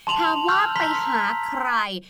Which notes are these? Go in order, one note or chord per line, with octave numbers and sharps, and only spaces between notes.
A5 C6 F7 F#7
E6 F6 G6
A#5 C6 B6